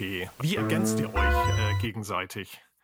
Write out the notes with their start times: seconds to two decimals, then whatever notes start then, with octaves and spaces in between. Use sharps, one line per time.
0.57 A2
1.16 C#2 F4 B4
1.44 G2 B5 B6